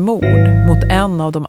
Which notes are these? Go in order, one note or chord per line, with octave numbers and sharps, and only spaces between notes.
G#1 E3 F#3 F5 A#6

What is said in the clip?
mord mot en av de